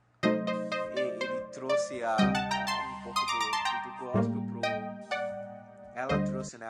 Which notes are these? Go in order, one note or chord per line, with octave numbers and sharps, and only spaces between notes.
C3 F#3 A3 D#4 C5 D#5
C5 D#5
C5 D#5
D5
C5
D5
D2 C3 G3 D#5 G5
F#5 A5
G5 A#5
A5 C6
C6 D#6
A#5 D6
A#5 D6
A5 C6
G5 A#5
A2 G3 A#3
D#5 G5
D5 F#5
D2 D3 G3 C5 D#5